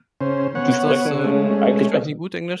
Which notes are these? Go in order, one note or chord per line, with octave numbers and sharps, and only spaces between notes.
C#3 C#4 C5
B3 C#5 F#5
G#3 A3 C#4